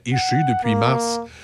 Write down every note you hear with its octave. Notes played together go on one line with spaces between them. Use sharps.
F#5
A#3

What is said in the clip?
échues depuis mars.